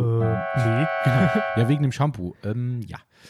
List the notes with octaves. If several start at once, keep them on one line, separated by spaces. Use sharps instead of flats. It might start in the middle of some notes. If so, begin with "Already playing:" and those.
C#5 E5 F#5 G5